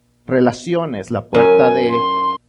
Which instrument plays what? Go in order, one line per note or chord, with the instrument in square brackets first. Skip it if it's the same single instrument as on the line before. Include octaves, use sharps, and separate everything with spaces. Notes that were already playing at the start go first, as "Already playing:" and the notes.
[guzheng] F#2 [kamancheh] G#5
[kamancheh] C6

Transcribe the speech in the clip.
relaciones, la puerta de